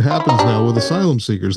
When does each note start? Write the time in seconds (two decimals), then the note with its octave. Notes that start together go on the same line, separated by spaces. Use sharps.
0.11 F4
0.20 E4
0.29 D#4
0.39 D4 G4
0.77 C#4